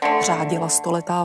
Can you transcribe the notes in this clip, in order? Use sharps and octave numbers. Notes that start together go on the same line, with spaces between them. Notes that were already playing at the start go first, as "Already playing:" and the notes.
D3 A3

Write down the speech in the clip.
řádila stoletá